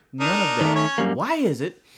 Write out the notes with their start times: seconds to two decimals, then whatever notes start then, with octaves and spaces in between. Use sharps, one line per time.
0.20 D4 D#4 A#4
0.61 D#3 A3
0.75 C#4 C#5
0.98 F#2 G3 A#3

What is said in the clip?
None of that. Why is it